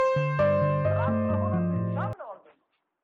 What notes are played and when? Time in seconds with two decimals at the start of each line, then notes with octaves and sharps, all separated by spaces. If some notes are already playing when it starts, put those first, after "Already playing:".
Already playing: C5
0.16 D3
0.39 G2 D5
0.61 D3
0.85 G2 D#5
1.08 A3
1.30 G2
1.53 F3
1.76 A2